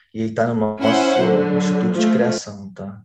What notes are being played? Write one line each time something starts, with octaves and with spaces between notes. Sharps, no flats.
C#4 E4 C5 F#5
D3 F#3
F3 G#3 A3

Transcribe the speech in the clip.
E está no nosso Instituto de Criação, tá?